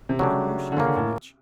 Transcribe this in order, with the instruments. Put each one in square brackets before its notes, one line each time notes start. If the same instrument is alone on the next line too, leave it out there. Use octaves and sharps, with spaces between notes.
[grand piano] C3
[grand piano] C#3 [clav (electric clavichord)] F#3 A3 D4 G4
[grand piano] D3
[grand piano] C#3 [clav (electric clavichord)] A#3 C#4 F4
[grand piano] D3
A2